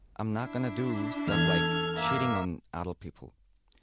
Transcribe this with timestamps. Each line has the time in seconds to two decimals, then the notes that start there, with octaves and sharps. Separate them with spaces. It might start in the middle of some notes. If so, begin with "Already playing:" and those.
0.34 D4 E4
1.27 E2 A4 F6 G#6
1.96 G2 A#3 E5